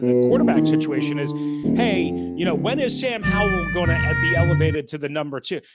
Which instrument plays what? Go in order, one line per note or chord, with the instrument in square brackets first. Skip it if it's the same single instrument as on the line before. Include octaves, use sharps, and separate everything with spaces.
[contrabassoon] B2
A#1
D#3
D3
D#1
F2
D1
[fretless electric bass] G#1 E3 F#3 [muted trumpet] D5
[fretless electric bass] E1 E2 C3 [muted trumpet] A#4
[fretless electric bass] F#2 A2 D3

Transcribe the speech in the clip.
the quarterback situation is, hey, you know, when is Sam Howell going to be elevated to the number two?